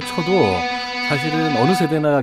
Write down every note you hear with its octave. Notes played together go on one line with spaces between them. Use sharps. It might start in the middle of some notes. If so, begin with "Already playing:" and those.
B3 B4